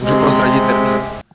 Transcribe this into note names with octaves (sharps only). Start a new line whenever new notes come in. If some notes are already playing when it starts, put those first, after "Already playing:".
C3 G#3